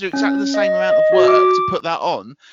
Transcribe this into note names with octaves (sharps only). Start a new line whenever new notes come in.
C#4
D#5
D#5
F#4
D6